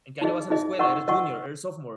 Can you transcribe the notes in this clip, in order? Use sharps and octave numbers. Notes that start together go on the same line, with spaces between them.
D#4 G#4 D#5
D#4 G#4 D#5
A#4 D#5 F#5 C#6
A#4 D#5 F#5 C#6